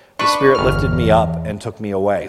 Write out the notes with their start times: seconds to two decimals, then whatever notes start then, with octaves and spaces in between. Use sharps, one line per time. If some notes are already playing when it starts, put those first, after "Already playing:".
0.19 D4 B4 C#6
0.55 G1 E2 F6